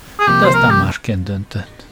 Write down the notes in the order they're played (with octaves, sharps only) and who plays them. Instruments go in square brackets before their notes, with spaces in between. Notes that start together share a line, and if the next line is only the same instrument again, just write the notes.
[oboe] G#4
[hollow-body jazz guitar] C2 C3 F3 A#3 [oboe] G4
[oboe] C5
A#4
G4